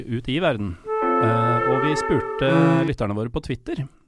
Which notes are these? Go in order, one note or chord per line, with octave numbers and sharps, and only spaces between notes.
A4
C4 F4 C#5
G4
E3 E4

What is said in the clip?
Ut i verden. Uh, og vi spurte lytterne våre på Twitter